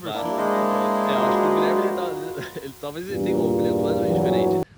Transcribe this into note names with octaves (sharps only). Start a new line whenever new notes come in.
A#3 D4 E4
G#3 C5 D#5
F#3 F4 B4
E2 G2 A#2
E3 F#3